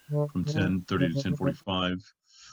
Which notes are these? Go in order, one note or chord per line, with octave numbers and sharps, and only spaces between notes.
D3
D3
D#3
C#3
C#3
D3
C#3